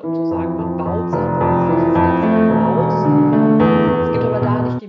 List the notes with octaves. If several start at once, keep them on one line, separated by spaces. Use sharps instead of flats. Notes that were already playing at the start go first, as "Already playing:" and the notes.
E3
F2
F2
F2
F1
F2
E3
F2
A3
E1
E1
D3
A3
E2
E2
B2
B2